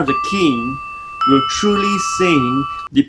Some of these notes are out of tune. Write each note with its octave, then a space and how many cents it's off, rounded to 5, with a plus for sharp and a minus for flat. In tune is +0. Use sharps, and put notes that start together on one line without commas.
D6 +0
E6 +5
D6 -20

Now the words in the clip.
of the King will truly sing the